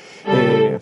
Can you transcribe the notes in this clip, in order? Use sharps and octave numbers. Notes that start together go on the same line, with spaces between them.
C#3 G3 A4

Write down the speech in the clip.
Eh, en